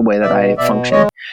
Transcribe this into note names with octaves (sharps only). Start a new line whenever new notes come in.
B2 D5 E5
B2 D5 E5
G#3 C#5 D#5